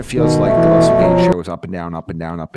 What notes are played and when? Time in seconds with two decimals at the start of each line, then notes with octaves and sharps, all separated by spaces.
0.17 B2 D#3
0.44 A3
0.57 E3
0.71 B2
0.98 F3 F#3